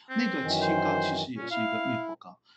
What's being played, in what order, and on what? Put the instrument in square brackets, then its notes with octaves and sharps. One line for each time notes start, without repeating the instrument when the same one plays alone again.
[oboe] C4
[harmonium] F#2 D#3 E3
[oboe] C5
[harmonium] A#2 [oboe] C#4
[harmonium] E4 [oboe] F5